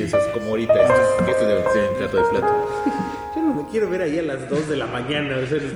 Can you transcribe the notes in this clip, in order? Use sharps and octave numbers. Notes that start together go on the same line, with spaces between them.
D5
D#5
D5
C5
C5
C5
A#4
G#4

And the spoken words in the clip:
Esos como ahorita, estos, que estos ser de nitrato de plata. Yo no me quiero ver ahí a las 2 de la mañana, o sea, el